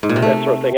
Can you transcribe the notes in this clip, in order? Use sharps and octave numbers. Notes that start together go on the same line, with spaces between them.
G#2
A#2
C3
A3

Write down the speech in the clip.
that sort of thing.